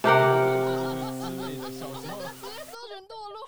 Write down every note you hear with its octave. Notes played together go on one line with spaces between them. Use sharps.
C3 G4 A#4 F#5